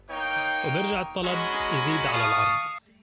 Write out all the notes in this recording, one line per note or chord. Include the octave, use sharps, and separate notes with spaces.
A#3 D#4 C#5 G5
G#3 C#4 D#4 F#4 D#5 B5
F5 A5 C#6 D#6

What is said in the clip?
وبرجع الطلب يزيد على العرض.